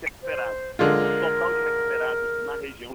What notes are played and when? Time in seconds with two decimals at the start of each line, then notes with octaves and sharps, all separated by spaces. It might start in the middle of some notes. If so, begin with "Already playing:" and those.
0.23 C5
0.79 D3 G#3 F4 A#4